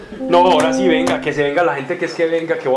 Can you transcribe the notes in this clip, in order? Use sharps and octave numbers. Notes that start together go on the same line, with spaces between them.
C4